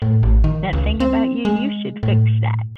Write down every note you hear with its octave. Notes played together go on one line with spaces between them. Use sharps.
A2
A1
D#3
C#2
C4
G#3
A2